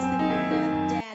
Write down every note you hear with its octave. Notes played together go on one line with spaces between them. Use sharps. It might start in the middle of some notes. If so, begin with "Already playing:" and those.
Already playing: F#2 C4
F#2
D#4
D#3 E4
D#3
F#2